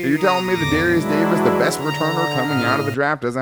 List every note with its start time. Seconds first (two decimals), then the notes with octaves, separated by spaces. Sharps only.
0.17 A#5 D#6
0.52 E2 A2 D3 D6 A#6
0.89 E3 F#3 G#3 D4 E4
1.77 D3 A#5
2.45 A2 C#3 D#5 F6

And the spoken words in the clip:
here? You're telling me the Derius Davis, the best returner coming out of the draft, doesn't